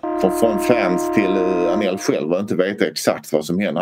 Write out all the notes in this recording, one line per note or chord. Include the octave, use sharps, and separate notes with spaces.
D#4 F4